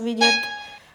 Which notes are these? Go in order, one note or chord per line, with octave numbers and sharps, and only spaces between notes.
G#5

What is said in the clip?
vidět